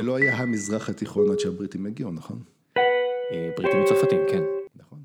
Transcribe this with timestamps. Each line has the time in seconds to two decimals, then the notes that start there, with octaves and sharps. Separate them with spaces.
0.22 B6
1.18 G#4
2.76 B4 F#5
3.64 G4 C5 C#5